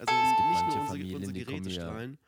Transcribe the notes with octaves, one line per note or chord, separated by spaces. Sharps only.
A4 G#5